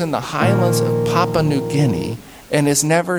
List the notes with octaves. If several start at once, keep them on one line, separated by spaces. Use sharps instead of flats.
A#2 D#3 F3 A#3 D5